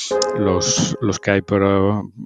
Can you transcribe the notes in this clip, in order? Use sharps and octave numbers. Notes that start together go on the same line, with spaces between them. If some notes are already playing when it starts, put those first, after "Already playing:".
G#4 C5